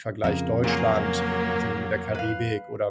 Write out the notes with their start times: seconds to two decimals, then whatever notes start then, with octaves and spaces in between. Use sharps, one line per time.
0.24 F2 C#3 A#3
0.64 A#2 F#3 A#3 G#4 A#4
2.15 B4 F5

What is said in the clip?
vergleiche Deutschland, weiß nicht, mit der Karibik oder